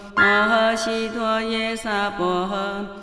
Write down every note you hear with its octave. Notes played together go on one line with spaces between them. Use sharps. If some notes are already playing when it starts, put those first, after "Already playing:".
C6 F6 G#6 A6 B6